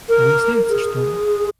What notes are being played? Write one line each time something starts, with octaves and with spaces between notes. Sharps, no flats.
A#4
G#4